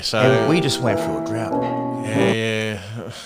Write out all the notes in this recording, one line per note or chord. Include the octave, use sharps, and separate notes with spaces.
E3 A#3 E4 G4 A#4
E3 A#3 E4 A#4
B2 A#3 C#4
C#3 E3 G3 A#3